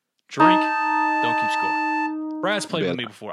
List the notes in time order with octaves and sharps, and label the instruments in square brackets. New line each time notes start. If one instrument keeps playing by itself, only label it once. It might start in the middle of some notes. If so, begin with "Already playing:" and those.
[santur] D#4 [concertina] A5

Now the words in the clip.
drink, don't keep score. Brad's played with me before.